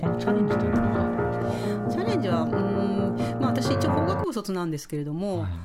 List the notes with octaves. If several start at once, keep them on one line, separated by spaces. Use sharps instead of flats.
A#1
G#3
A#1
A#2
A#1
A#1
A#1
G#3
A#2
A#2
A#2
A#1
A#1
A#1
A#2
A#2
G1
F2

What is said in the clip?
このチャレンジというのはどうだったんですか、チャレンジは、うーん、まあ私一応法学部卒なんですけれども、はい。